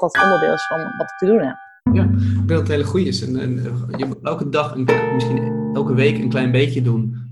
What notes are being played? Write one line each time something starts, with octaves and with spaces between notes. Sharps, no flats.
G5 D6 F#6 G#6
G2 A3 B3
D2 A4 A#4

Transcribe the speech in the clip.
dat onderdeel is van wat ik te doen heb. Ja, ik denk dat het hele goede is. En, en eh, je moet elke dag, een, misschien elke week een klein beetje doen